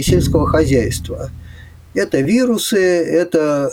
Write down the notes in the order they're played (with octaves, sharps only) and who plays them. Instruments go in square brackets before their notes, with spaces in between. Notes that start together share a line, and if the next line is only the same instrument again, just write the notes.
[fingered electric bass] E1 A#1 E2 C#3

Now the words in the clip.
сельского хозяйства. Это вирусы, это